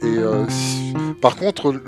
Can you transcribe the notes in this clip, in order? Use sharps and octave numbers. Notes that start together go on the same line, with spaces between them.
D#3
F3
C3
C3
D#3